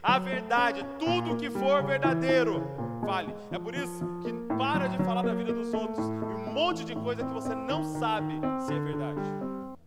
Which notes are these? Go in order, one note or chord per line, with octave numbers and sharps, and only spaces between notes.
F#3
A3
C#4
C#4
A#2
A#3
G3
C#3
E3
E3
C#3
A#2
G#3
G#3
F3
F3
F3
A#3
A2
F#3
F#3
A#3
A#3
A3
A2
A3
A3
E3
A2
C4
C4
D#3
D#3
D#3
C4
D3
D3
G3
C4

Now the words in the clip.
A verdade, tudo que for verdadeiro, fale. É por isso que para de falar da vida dos outros e um monte de coisa que você não sabe se é verdade.